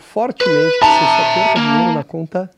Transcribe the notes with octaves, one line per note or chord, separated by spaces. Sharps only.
B4
E5 A5 A#5
A#3